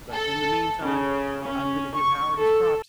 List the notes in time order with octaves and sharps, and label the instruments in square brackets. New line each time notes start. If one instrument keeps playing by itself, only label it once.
[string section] A4
C#3
C#4
C#6
A4